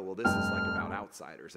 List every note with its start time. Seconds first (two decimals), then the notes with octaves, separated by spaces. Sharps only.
0.25 F1 G2 G5 F6